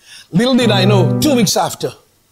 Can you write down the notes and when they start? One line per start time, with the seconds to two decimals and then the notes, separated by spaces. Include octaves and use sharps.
0.59 B2 G3 B3